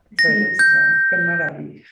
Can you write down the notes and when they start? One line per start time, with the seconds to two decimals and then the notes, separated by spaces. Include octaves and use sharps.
0.19 A#6
0.59 G6